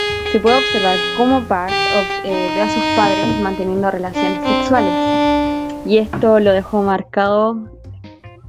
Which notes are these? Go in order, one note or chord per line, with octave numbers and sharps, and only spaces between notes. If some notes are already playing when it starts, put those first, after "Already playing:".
Already playing: G#4
G#4
G4
D#4
D4
C4
D4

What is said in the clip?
se puede observar cómo Bart eh, ve a sus padres manteniendo relaciones sexuales. Y esto lo dejó marcado